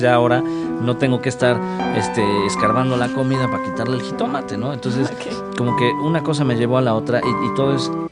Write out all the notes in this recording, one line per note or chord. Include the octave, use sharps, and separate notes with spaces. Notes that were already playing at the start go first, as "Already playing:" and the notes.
Already playing: E4
E3
B3
B3
F#3
B3 G5
A5
F#3 B5
C6
C4 D6
C4
C4 C6
G3
B3
B3
B3
G3
D3 B5
D3
A3
D3
G3 C6
E3